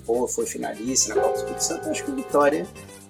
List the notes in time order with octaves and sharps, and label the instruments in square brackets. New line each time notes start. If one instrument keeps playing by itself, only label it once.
[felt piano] G4 G#4 A#4 C5 F#5 G5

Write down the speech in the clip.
Pô, foi finalista na Copa do Espírito Santo, acho que o Vitória